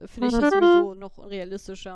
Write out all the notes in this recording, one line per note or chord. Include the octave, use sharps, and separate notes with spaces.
B3
A#3
D4
G4
F4